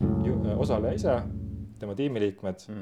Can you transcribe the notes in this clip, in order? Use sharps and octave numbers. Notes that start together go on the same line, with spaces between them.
C#2 F#2 A2